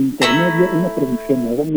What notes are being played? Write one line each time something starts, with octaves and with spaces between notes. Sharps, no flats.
A3 E4 A#5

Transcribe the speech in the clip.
intermedio una producción nueva, un